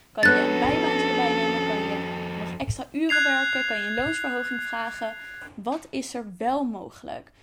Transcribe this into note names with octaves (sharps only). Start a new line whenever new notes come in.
F2 B3 C#4 D4 F#4 A4 F#6 A6
F#6 G#6 C7 F7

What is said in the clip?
Kan je een bijbaantje erbij nemen? Kan je nog extra uren werken? Kan je een loonsverhoging vragen? Wat is er wel mogelijk?